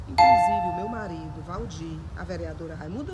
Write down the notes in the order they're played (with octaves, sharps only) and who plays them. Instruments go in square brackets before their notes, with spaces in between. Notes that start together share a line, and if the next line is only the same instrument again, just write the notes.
[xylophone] F5 [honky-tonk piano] A5